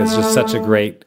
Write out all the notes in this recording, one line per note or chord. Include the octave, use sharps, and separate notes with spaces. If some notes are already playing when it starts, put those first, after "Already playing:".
Already playing: A3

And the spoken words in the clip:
It's just such a great,